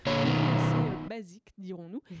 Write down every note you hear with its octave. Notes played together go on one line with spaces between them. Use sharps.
A#2 D3 C#5
B2 D#3